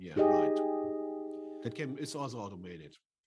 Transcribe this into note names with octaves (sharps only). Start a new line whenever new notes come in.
D#4 G4 G#4 D#5